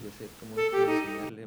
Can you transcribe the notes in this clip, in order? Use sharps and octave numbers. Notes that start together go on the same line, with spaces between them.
A4
G4
D#4